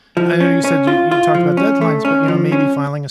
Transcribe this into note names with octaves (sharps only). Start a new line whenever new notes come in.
F3
C#4
C#4
F4
F4
F3
C#4
A3
C#4
F3
C#4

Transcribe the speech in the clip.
I know you said you, you talked about deadlines, but, you know, maybe filing a